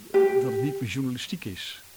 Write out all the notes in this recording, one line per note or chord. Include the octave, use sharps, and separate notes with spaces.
G4